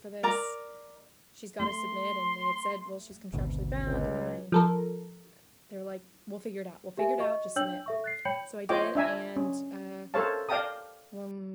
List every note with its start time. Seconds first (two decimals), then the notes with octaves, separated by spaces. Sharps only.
0.23 A#4 D5 A#5
1.60 A3 C6
3.33 G#1 D2 B2
3.87 C#2
4.52 F3 A4 A#4
6.97 G4 A#4 E5 G#5
7.18 F#4 D#5 C#6
7.56 D4 C#5 G5 E6 G6 F#7
7.86 A4 E5 C#6
8.04 F#6 A6 C7
8.25 C#5 G5 B5 G6 C#7 F#7
8.69 F4 C5 C#5 D#5 G5 D6
8.95 D4 E5 G#5 A#5
9.36 C#4
10.14 A4 A#4 C5 C#5 F5 A5
10.49 D5 F5 G5 A5 A#5 D#6